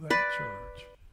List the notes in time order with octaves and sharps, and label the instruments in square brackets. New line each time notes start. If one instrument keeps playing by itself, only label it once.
[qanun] B4 D5